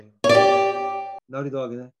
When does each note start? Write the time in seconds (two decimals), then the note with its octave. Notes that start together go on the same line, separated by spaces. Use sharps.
0.24 C#5
0.29 D5
0.35 G4